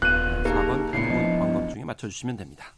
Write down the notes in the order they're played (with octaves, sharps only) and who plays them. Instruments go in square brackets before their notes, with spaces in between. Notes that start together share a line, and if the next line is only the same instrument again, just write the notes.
[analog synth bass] D#1 [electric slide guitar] B3 F4 [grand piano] F#6 D#7
[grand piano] A#3 [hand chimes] D#4 G4 G#4 [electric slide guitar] A#4
[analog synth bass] C#3 [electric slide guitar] B3 D4 E4 [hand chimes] C7 C#7
[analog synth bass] F3 [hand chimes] D#5